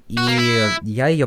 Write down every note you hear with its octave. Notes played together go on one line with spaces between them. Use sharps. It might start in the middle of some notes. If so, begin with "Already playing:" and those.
F#4
A#3
E4